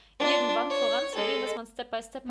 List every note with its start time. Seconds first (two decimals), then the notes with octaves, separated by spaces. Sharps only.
0.20 D4 F4
0.70 C#5
1.15 G#3 A4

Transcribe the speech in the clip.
irgendwann voranzugehen, dass man Step by Step halt mhm.